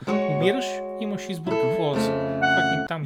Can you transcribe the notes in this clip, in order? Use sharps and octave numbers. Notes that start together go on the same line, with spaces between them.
G#3 F#4 C#5
E4 A4
F2 C#3 A3
F#5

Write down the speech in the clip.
Да, умираш, имаш избор какво да си. Факин там